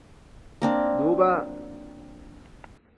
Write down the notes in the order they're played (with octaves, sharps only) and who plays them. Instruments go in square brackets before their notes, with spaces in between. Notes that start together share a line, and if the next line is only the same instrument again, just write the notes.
[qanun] A#3 C4 D4